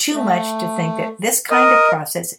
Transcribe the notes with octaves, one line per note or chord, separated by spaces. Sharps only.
A3
A#4 D#5